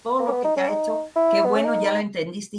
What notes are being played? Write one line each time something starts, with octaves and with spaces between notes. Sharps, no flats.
A#3
C#4
B3
D#4
C#4
D#4
E4
B3
C#4
D#4